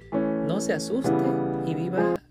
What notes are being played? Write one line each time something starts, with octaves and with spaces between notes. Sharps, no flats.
E3 A3 C#4
C#3 E3 G3 B3 E4
F3 G#3 C4 F4 G#4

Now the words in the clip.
no se asuste y viva